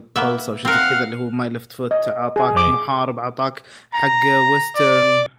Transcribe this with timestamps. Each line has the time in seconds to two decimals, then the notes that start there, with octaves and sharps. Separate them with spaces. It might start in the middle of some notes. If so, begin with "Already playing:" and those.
0.16 A#3 B3 E5
0.65 C4 A#4 F5 F#5
1.91 D#5
2.36 G#4
2.57 D6
3.95 A#5
4.77 D5